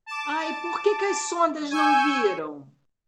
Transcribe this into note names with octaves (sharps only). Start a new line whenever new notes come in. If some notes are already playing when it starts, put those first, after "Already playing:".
A5 D6
G#5 C#6 E6 G6